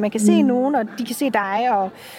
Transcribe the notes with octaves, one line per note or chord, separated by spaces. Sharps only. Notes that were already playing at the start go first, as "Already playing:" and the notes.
G#3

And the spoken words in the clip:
Man kan se nogen, og de kan se dig, og